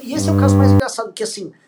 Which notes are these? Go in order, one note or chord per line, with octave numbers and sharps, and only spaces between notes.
G2